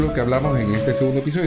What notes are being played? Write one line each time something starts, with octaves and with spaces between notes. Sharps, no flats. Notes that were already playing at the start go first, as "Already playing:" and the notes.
Already playing: E2 D#3 F#3 A3
E5
C#3 G#3 D#4 C#5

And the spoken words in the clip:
lo que hablamos en este segundo episodio.